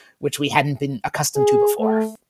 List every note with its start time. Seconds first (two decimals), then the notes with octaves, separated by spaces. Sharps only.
1.36 G#4
1.80 A3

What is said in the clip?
which we hadn't been accustomed to before.